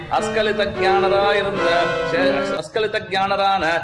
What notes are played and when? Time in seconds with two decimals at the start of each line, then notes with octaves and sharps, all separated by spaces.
0.14 A3 D#5
0.75 F#4 A4 C#5
1.20 G#3 A4
1.54 F3 C#4 B4 C5 E5
2.17 G3 G#3 C#4